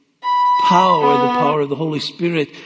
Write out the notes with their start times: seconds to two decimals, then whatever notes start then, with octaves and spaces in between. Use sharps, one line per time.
0.23 B5
1.01 B3